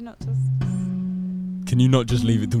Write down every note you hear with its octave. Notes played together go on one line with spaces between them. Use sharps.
C3
F#3
B3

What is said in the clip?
not just just you know? Can you not just leave it till